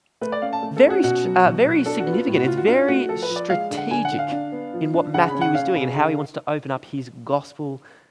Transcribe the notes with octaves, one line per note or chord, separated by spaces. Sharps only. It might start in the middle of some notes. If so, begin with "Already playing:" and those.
A3 B4
D5
C#4 F5
A5
A3
A4
C#4
F#4
B2 F#4
F#3
B2
B2
D4 A4
F#4
B3
F4
A2
F#4
A2 F4
F#4
D4 F4
A3 F#4
F3 A4
B4
F3
D5
G#3 F5
D3
F#5
D3 G#5
F#5
D3
F5
D4
B3
F3
D4
C#3 F#5
B5
C#4
F#5
C#4 F5
C#3
D3